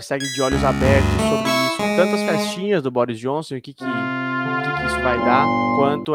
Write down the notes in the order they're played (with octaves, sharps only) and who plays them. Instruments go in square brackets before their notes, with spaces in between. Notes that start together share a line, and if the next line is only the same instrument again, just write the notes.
[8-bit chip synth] G#6 B6
C#2
D2 G2
A3
E4 C#6 E6
G#3
[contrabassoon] C3 [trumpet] F4
[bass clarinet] D3
D2
[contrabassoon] G1 [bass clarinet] A#2 [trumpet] C6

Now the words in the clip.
segue de olhos abertos sobre isso, tanto as festinhas do Boris Johnson, o que, que, que, que isso vai dar, quanto